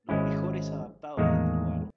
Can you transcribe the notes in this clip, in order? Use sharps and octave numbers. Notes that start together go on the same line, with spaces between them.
G#1 G#3 C#4 E4
E2 A2 D#3 G#3 A#3